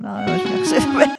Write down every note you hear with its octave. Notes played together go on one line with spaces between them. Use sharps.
F#5
F#4
F#4 G#5
D#4
C#4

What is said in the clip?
là je veux dire,